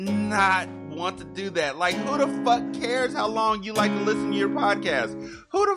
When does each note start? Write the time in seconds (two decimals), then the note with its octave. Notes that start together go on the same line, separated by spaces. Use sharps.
0.06 G#2 F#3 C#4
1.91 D2 C#3 G#3 C#4 E4
3.75 C#3 G#3 C#4 E4